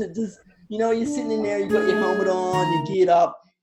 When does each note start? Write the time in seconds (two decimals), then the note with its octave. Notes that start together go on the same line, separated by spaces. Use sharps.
1.06 D4
1.69 A3 G#4
2.53 D#3 A#5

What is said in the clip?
Does you know you're sitting in there, you've got your helmet on, you're geared up,